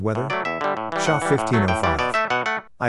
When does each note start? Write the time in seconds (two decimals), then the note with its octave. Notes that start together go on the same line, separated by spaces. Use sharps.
0.15 A2
0.30 F#3 A3 D5
0.45 E2 E5
0.61 D3 G3
0.77 A2
0.92 E3 G3
1.06 A2 F#5
1.22 E3 G3
1.38 A2
1.53 F#3 A3
1.68 A2 G5
1.83 E3 G3 D5
1.99 B2 D5
2.14 A3 E5
2.30 B2 F#5
2.46 A3 F#5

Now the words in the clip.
weather? Shah 1505. I